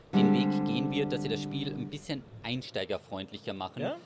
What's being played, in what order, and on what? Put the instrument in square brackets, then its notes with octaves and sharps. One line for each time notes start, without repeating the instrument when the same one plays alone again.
[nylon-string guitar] D3 G3 G#3 C4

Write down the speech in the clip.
den Weg gehen wird, dass sie das Spiel ein bisschen einsteigerfreundlicher machen, Ja?